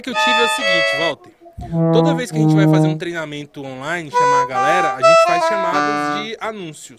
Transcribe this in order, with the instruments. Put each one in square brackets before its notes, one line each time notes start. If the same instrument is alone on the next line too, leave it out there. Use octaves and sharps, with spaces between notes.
[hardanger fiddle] D#5 A5
C#5 E5
[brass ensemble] E3
D#3
[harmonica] B4
G4
E5
F4
E4
D3